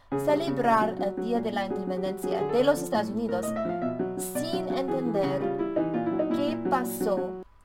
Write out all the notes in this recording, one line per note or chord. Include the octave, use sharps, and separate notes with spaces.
C#3 G#4
G3
C#3
A#2
F#3
F#3
F#3
A#2
A#2
F#3 G#4
F#3
G4
F#3
F#3 G#4
G4
D3 G#4
A4
D3
F3
A2
A2
A2 A#4
A2 D#5
E5
F3 F5
B2 E5
F#3
F#3
B2 D5
F#3
F#3
E3 G#4
E3
G4
C#3
G3 F4
G3 E4
E3 D#4
A#2 F4
E4
F#3
D#4
A#2 E4
A#2
F#3
A#2
F#3
F#3